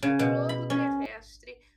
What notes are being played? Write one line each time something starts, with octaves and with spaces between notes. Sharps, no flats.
C#3
B2
B5
C#4